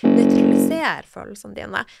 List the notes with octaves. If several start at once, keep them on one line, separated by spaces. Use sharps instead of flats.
F#1